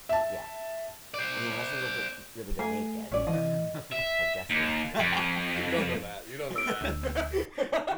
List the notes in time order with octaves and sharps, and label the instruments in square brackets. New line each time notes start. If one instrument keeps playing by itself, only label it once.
[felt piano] E5 A5
[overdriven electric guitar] C5 D5
[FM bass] A3 [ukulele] G#4
[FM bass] A1 [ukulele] C#4 D5
[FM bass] E3 [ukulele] D#5
[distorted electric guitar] E5
D#2
F2
[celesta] E6 D7
[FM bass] D2